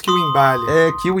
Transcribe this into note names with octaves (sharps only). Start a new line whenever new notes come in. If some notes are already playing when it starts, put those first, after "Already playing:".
C6 D#6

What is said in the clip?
que o embale. É que o